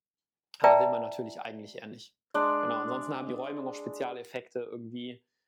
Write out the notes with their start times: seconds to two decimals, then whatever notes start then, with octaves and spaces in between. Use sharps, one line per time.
0.64 B4 D5 E5 G5 A5 A#5
2.34 G#3 D4 D5